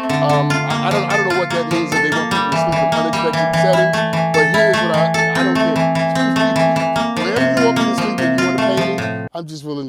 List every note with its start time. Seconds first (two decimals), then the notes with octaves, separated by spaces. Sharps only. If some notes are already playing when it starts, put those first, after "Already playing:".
Already playing: A3 C4
0.09 D3
0.29 D3
0.50 F4
0.70 A#3
0.91 F3
1.10 A4
1.30 F4
1.50 A#3
1.71 F3
1.92 A4
2.12 A#3
2.31 G3
2.52 E3
2.72 E3
2.92 A#3
3.13 G3
3.33 E3
3.53 E3
3.73 E4
3.93 A3
4.13 E3
4.34 A4
4.54 E4
4.73 A3
4.94 E3
5.14 A4
5.35 C4
5.55 A3
5.76 E3
5.95 E3
6.15 C4
6.36 A3
6.56 E3
6.76 E3
6.96 A#3
7.16 F3
7.36 C3
7.57 F4
7.76 A#3
7.98 F3
8.18 C3
8.38 F4
8.58 A3
8.77 F3
8.98 A2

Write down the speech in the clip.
um, I, I, don't, I don't know what that means that they want people to sleep in unexpected settings, but here's what I, I don't care. Wherever you want me to sleep and you want to pay me, I'm just willing